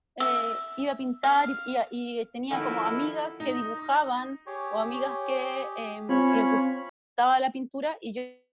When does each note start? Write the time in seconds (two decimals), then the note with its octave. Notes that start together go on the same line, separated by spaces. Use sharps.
0.20 E5
1.24 F5
2.51 D#3 F3 C#4 E4 F#4 A4
3.40 D#4
4.47 G4 G#4 C#5
6.09 C4 C#4 F4 C#5 B5